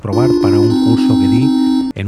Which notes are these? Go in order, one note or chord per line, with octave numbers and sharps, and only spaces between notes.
D4 F4
D4 F4
C4 D#4
C4 D#4
C4 D#4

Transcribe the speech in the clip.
probar para un curso que di en